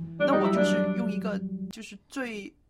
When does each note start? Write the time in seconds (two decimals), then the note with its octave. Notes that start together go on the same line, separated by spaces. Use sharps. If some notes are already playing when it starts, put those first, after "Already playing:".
Already playing: E3
0.20 G3 D4
0.32 G3 D#4
0.44 F#3 E4
0.56 D4